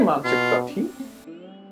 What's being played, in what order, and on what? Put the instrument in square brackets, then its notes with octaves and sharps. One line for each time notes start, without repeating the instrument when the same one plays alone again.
[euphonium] B2 [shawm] F4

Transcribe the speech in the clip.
मानसिकता थी